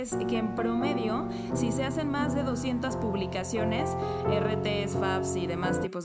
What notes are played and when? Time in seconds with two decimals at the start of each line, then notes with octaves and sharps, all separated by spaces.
0.12 A#2 F#3 F#4
0.35 F#4
0.58 F4
0.80 A#2 F#3 G4
1.49 E2 C3 E3
2.18 E2 C3 E3
2.87 F2 C3 F3
3.56 F2 C3 F3 F4
3.79 G4
4.02 G#4
4.25 F#2 C#3 F#3 A4
4.94 F#2 C#3 F#3
5.62 F2 D3 F3 B4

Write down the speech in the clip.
es que en promedio, si se hacen más de 200 publicaciones, RTs, FABs y demás tipos